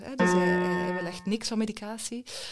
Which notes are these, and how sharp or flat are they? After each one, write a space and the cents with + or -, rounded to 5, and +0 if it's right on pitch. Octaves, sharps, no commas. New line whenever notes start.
F3 +45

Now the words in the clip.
Hè. Dus hij, wil echt niks van medicatie.